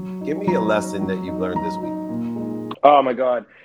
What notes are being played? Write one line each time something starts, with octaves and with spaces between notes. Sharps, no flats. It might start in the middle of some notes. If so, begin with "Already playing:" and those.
Already playing: F#3
D#4
F#3 A#5
D#4
F#3
D#4
F#3 A#5
D#4
A#2
G#3 D#4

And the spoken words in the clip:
give me a lesson that you've learned this week. Oh, my God.